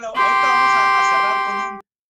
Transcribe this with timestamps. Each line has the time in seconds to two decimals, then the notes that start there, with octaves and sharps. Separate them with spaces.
0.16 G4 C6